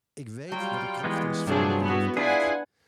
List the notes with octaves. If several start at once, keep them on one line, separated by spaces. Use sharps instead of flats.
F#3 G3 F4 G5
E3 G#3 B3
G2 C3 F3 F#3 D4 G#4
B3 E4 F#4
D4 E4 F4 G#4 B4 F#5 G#5